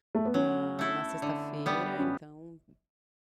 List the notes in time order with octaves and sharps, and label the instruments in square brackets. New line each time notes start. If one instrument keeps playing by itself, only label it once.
[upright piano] A3
B3
[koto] F#3 [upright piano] C#4
[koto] A3 E4 A4
D3
G3 B3
[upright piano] C#4